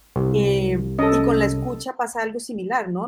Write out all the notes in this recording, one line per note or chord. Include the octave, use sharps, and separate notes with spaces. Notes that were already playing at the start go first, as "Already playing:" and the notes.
C2
C#4 A4 D#5